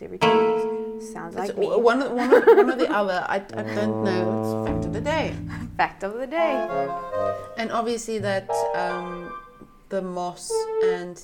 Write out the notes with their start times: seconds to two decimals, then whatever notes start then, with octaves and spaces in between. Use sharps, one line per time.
0.21 A3 A#3 E4
3.51 A2
4.69 G#1 E2 D4
6.38 A3 F4 G#5
6.68 C#3 F3 C#5 F5
6.87 C5
7.12 G2 C5 D#5
8.20 A#2
8.49 A#4 D5 E5 G5 G#5 A#5
8.89 B4 C6 D6 G6
10.51 A4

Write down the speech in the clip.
every two weeks. Sounds It's like me. one, one, of, one or the other. I, I don't know. It's fact of the day. Fact of the day. And obviously that um, the moss and